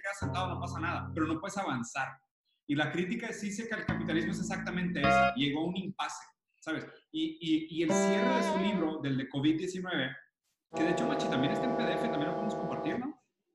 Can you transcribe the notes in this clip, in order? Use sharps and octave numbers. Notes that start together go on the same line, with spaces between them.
F#2 C3
A1
C2 C#5 F5 D#6
G3 E4
D#2 E3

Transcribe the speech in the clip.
quedas sentado, no pasa nada, pero no puedes avanzar. Y la crítica sí dice que el capitalismo es exactamente esa. Llegó a un impasse, ¿sabes? Y, y, y el cierre de su libro, del de COVID-19, que de hecho, Machi, también está en PDF, también lo podemos compartir, ¿no?